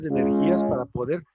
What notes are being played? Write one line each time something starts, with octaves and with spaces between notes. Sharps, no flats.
G#3 C#4 F4